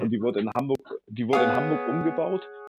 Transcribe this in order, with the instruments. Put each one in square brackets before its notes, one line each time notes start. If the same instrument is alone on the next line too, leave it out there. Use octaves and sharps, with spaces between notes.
[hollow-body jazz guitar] B3 F5 [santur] G#4 C#5 F#5